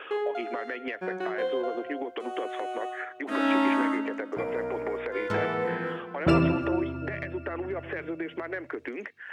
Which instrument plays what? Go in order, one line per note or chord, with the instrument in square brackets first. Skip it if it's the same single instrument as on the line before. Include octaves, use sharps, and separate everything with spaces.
[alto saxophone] G#4
F5
F#3
F#4
C5
F5
[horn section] F#4 D#5
[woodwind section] A3 [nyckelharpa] C#4 [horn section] D#4
[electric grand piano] B1 F5 D7 [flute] A#4
[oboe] F4 [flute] B4
[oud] E3 A#3 [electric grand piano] G#3 E4 F#5 [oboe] A4
[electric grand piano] F3 [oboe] C4
[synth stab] E2 C3 E4 D5 F6 E7